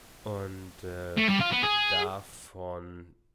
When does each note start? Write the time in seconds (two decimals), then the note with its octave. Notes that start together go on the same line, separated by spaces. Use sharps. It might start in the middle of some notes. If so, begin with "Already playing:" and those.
1.17 A3
1.29 G3
1.40 F4
1.51 B3
1.63 G#4